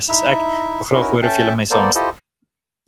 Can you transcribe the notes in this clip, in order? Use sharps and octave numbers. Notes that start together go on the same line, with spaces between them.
D#4 E4 E5
C#4 D#4 E4 F#4 A#4
C#4 A4 E5 G5 A5
A#3 B3 A4 A#4 C5 D5
E4 F4 G4 A4 C5 D#5